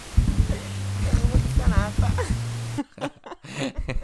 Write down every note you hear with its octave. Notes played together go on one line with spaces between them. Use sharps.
A#2
G2
F2
G2
F2
G2
A#2
A#2
C3
D3
F3
G2
G2
F2
A#2